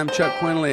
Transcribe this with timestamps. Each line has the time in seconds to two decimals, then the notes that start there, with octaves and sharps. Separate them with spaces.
0.08 C5
0.22 G4